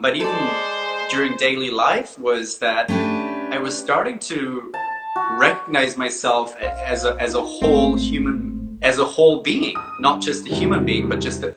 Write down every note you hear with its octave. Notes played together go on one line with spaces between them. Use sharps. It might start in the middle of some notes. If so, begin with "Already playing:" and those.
G#3 A4 C5 D5
A3 C#4 D4 G4 B4
A5
F#4
B1 C5 F5
D#4 F4
G#1 G#2 G#3 A3 C4
G1
D#6
G2
E2 G#2 C3 D#3 F#3 G3